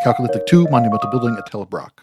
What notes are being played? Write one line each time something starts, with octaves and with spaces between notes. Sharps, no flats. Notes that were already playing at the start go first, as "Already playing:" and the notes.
Already playing: F5
F#5
D#4 A#4 C#5
D#5
F5
C#6
D#6
D#6
F6